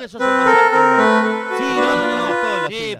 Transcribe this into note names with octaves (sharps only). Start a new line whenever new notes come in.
C4 B4
A4 A#4
C4 A#4
A3 B4
A4
F#4
D4 B4
F4
F4